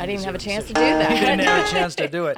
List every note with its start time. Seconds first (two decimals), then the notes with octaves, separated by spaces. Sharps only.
0.75 D#3
1.47 G#4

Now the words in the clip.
I didn't have a chance to do that. You didn't have a chance to do it.